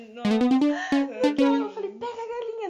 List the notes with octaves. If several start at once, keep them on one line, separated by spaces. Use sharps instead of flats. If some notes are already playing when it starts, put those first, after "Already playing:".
G#3
A3
B3
C4
D4
C#4
D4
C#4